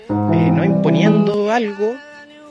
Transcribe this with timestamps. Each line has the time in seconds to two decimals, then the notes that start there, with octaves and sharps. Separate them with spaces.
0.09 G#2
0.28 E3
0.47 C4
0.67 G3
0.86 E3
1.05 G#3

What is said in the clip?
eh, no imponiendo algo.